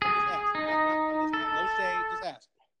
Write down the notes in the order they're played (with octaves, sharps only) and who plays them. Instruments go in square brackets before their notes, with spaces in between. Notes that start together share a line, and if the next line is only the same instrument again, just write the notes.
[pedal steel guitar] G#4
D#4
A4